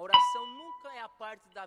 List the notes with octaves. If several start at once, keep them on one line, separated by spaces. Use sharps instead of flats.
B5